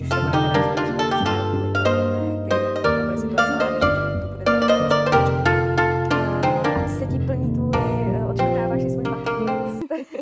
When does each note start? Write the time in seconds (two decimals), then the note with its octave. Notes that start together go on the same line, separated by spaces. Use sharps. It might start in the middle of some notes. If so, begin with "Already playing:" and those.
Already playing: F1
0.11 F4 A4
0.22 D3
0.33 D#4 G4
0.54 G3 A#3 D4
0.77 D4 F4
0.88 A#3
0.99 A4
1.11 G4
1.20 G2
1.26 F4 A4
1.53 G2
1.75 F5
1.85 A#3 C5 D#5
2.18 D#4
2.51 G3 C5 D#5
2.76 D#5
2.84 D#2 A#4 D5
3.16 A3
3.38 D5 F5
3.49 D4
3.60 C5 D#5
3.81 G1 D5 F5
4.15 G1
4.46 A#3 D5 F5
4.62 D5
4.68 C5 D#5
4.80 D3
4.90 A#4 D5
5.06 C5
5.12 F1 G4 A#4
5.45 F1 F4 A4
5.78 F1 F4 A4
6.10 F2 D4 F4
6.43 D3 C4 D#4
6.64 A#3 D4
6.76 G1
7.08 F1
7.41 D#2
7.73 A#1 A#3 D4
8.07 G3
8.39 F3 C4
8.72 C3
9.04 A#3 D4
9.26 A#3
9.37 A3
9.47 C4